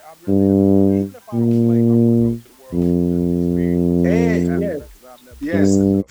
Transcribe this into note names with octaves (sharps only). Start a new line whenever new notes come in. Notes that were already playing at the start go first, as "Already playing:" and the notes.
G2
A#2
F2
G2